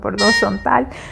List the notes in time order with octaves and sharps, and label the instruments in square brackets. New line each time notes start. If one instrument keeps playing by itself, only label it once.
[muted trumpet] A#4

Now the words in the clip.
por 2 son tal.